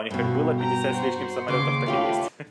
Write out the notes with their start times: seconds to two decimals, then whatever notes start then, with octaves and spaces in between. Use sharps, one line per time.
0.11 G2 B2
0.59 G5 A#5
0.91 F#4 C5
1.48 D#2 C#3 C6 D6
1.86 A3 C#4 F4 G4 B4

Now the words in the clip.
У них как было 50 с лишним самолетов, так и есть.